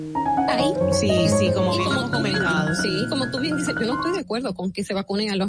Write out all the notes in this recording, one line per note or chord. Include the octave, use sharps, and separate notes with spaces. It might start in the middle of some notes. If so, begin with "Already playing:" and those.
Already playing: D#3
C#4 A#5
G#5
C#4 F#5
D#5
D#3 C#5
C5
F#2 C#5
C#5
G#2
D#5
C#5
G#2
C#5
G#3 C5
C#5
F3 C6
C#6
C#3 F6
C#3 F#6
F#3 G#6
F#6
F6
F#3 F#6
G#6
D#4 F#6
A#2
C3 G#6
F#6
F3
F6
D#3 F6
F#6
D#3 C6
C#6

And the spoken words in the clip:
ahí. Sí, sí, como bien hemos comentado. sí. como tú bien dices, yo no estoy de acuerdo con que se vacunen a los